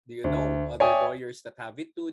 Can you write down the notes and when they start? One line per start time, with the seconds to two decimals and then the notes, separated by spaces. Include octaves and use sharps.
0.24 D2
0.80 C#5 D5 E5 G5 G#5 D#6